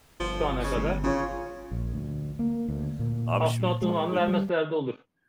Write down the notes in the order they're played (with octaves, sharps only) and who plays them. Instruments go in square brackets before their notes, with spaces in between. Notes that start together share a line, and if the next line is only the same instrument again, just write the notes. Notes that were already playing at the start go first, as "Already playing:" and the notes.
[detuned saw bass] G1 [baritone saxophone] F3
[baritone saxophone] C#3
[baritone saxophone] C#3 [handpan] C#4 F4 C#5
[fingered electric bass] A#1
D2
A#3
D2
A#2
G#3
G3